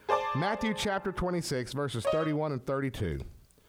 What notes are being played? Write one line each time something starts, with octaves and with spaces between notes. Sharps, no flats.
G#4 C5 D5 A5 D6
C#5 D#5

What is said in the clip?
Matthew chapter 26, verses 31 and 32.